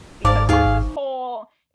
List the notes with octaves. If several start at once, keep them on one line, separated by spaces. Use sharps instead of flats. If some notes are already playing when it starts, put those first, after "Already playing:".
G1 G#2 A#4 C5 D5 F5 A5 D6
D2 D#4 G#4 F5 G#5 C#6
G#1